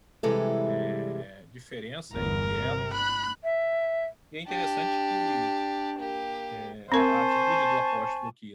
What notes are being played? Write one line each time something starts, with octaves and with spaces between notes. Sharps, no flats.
C3 E3 G3 G#3 E4 A4
G1 E2 A#4
C3
B5 F#6
E5
D4 G4
A#3 G4
C4 A#4 C5 G#5 A5 C#6